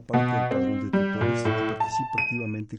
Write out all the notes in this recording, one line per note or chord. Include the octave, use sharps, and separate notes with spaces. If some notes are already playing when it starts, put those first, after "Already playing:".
B2
C4
G3
A#2
A2
A5
D#7